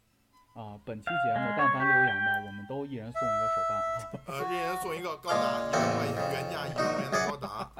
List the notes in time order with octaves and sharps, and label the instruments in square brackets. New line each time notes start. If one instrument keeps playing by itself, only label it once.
[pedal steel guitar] F5
G#3
C#5
G4
G5
[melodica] E5
F#4
[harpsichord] A#2 G#3 F5 D6
A1 E2 C#3 A#3 C4 F#5
F2 C#3
A#1 D#4 F#4
F#2 G#4 D5 F#5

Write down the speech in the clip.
啊，本期节目但凡留言的，我们都一人送一个手办啊！呃，一人送一个高达一万块钱，原价一万块钱的高达。